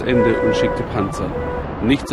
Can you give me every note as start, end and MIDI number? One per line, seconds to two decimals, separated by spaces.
0.11 0.84 71
0.11 0.84 73
0.98 1.21 86
1.31 1.58 71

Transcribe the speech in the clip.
Ende und schickte Panzer. Nichts